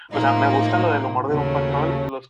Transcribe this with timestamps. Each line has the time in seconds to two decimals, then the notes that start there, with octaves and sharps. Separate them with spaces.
0.11 A2 F3 A#3 D#4
1.27 D#2 C#3 F#3 A3 C#4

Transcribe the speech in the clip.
O sea, me gusta lo del humor de un patrón, los